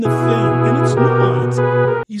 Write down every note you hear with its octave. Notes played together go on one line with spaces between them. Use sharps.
B2 E4 G#4
B2
B2 G4 A#4
B2
G#4 B4
A#4